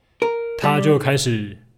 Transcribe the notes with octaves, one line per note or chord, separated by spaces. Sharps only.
A#4
G3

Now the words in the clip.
他就开始